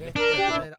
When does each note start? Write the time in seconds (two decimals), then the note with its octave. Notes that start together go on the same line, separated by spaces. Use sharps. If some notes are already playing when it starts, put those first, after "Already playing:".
0.16 D4 A#4
0.37 G4
0.49 E4